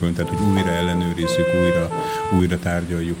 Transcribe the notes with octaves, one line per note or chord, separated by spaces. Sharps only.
C2 C3 D#3 A4
C2 C3 D#3
A1 G2 D#3
A#1 A#2 C5
D#2 D#3
D2 C3 D#3 A4